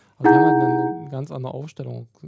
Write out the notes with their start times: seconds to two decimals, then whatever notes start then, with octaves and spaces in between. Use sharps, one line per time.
0.24 D#4 E4 G#4 F#5 A#5 G6